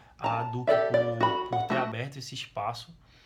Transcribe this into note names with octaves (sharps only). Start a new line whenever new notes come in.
A5 A#5
G4 A4 D5 E5
D5
F#4 B5
F#5
A3 F#4